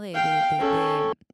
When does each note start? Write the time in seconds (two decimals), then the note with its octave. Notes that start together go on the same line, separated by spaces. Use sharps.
0.14 F5 G5
0.59 C#4 A4